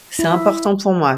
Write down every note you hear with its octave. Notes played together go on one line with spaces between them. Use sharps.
E4